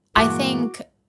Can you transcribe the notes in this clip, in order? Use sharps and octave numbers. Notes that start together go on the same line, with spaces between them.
G2 A#2 E3 G#3 A#3 F#4 D6